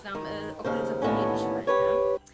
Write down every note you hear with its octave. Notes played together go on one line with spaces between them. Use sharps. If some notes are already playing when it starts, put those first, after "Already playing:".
D#3
D#2 C#3 C5
D#2 A2 D3 B3 C#4
G4 B4 C#5